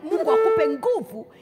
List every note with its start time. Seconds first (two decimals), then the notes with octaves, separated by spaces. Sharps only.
0.11 F4
0.18 E5
0.25 A4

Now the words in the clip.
mungu akupe nguvu